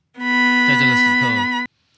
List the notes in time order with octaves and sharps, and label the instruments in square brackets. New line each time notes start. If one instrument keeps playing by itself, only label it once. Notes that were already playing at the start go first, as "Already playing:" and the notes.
[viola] B3 B5